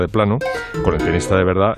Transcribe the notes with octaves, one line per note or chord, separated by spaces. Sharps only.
C5 F#5
A#4 B6
B1 D#3 E3 A4
C#3 B3 D#4 F4 F#4 A4
C5